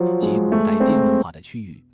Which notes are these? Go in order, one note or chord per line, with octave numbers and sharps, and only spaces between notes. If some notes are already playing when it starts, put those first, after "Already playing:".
Already playing: F3 F#3
G#3
A3
C4